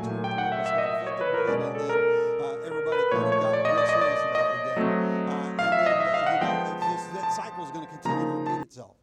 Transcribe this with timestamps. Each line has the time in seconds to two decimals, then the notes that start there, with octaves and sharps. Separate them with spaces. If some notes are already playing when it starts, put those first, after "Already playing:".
Already playing: A#2 F#3 A3 G#5
0.24 G5
0.38 F#5
0.52 E5
0.66 E5
0.78 D#5
0.86 E5
1.07 C#5
1.21 B4
1.34 A#4
1.47 B2 G#3 C#4 D5
1.61 D5
1.75 A4
1.89 A#4
2.71 A#4
2.92 B4
3.11 A#2 F3 A3 C#5
3.32 C#5
3.53 D5
3.65 D#5
3.78 D5
3.89 D#5
4.01 D5
4.35 D#5
4.76 F#3 A3 C4
5.59 F5
5.72 E5
5.86 D#5
6.00 E5
6.14 F5
6.26 F#5
6.41 F3 G#3 B3 G5
6.82 A5
7.23 A5
8.05 C#3 F3 A#3 D#4 A#5
8.47 A5